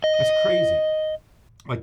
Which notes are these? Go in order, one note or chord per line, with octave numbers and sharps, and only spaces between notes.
D#5